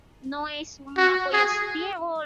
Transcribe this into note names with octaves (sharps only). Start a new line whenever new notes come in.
F#4
G#4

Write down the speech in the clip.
no es un apoyo ciego